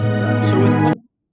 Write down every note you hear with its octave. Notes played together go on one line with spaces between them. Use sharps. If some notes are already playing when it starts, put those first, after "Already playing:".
Already playing: A2 G#3 B3 D#4 D#5 F#5
G#2 D#3 G#3 B3 D#4 G#5 B5